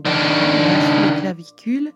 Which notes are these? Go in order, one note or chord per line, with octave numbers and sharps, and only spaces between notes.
D#3 D4